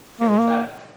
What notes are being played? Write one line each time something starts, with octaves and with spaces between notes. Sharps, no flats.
A#3
G#3
A#3